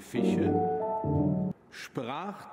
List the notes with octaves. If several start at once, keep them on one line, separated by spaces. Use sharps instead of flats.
F#3 G3 A#3 E4 F#4
G2 F3
A4 F#5
E5 A5
F1 D3 D#3
F#3 G#3